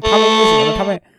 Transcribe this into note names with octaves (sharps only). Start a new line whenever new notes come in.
A3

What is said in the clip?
他们因为什么呢？他们